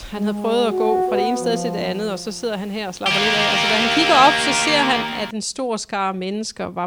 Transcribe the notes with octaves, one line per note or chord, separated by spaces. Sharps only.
G#3
F#4
B3
F3
A#3 G4